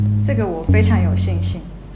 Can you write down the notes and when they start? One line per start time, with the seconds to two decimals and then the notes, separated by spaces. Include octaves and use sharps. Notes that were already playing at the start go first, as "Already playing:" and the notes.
Already playing: G#2
0.69 F#2